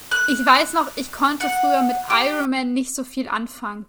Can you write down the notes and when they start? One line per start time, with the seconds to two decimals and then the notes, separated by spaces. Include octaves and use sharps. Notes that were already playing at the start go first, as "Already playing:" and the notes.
0.11 F#6
1.40 F#5
2.10 G4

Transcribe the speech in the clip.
ich weiß noch, ich konnte früher mit Iron Man nicht so viel anfangen.